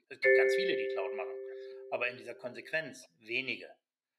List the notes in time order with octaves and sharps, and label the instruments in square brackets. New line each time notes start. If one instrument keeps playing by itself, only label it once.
[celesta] G4 C5 A6 C7 C#7